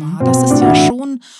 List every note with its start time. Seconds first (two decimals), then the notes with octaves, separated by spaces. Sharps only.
0.20 B2 C4
0.50 A2 D4
0.61 F#4
0.65 E3 E4